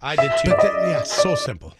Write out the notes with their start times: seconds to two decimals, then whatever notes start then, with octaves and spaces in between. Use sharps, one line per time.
0.18 E5
0.51 D5
0.59 D#5
1.18 D5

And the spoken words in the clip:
I did too. But the, yeah, it's so simple.